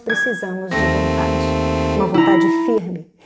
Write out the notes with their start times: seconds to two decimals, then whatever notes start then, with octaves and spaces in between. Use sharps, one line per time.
0.09 G#6
0.71 D#2 A3 C4 A#6
2.14 E4 A#5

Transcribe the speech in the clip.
precisamos de vontade. Uma vontade firme,